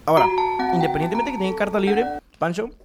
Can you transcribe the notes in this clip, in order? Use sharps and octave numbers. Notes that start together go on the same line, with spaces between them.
F#4 A#5
A5
C4 F#5
G5
C4 A5
A#5
A5
A4
D4 F#5
D5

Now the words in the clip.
Ahora, independientemente que tiene carta libre, Pancho,